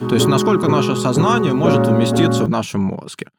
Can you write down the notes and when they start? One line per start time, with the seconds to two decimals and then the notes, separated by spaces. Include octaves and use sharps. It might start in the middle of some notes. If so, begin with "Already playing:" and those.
Already playing: B2 G#3 D#4 F#4
0.18 B2 G#3 D#4 F#4
0.66 B2 G#3 B3 F#4
1.15 B2 G#3 B3 F#4
1.64 A#2 G#3 C#4 F#4
2.12 A#2 G#3 C#4 F#4